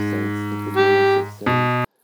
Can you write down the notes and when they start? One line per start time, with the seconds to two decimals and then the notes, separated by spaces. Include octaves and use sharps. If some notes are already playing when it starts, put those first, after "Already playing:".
Already playing: G#2
0.76 G4
1.46 B2